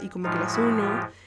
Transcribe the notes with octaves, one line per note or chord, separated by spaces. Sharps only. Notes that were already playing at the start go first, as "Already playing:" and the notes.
A2 F3 G#3 D#4 F4
E4 F#4
F4 G4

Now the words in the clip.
y como que las uno.